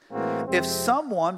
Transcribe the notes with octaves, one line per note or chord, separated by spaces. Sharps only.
A2 E3 G#3 A#3 C4 F#4
F2 C3 G#3 C4